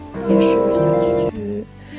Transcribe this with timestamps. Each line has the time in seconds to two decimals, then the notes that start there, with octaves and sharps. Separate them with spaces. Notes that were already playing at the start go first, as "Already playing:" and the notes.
0.14 C2 A#4
0.29 G3 E4 C5
0.74 D#3 F4 G5 A#6
0.93 F5